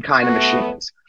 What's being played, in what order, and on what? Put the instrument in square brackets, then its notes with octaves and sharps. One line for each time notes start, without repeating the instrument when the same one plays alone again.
[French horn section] A3 B3 [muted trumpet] F#4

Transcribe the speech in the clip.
kind of machines.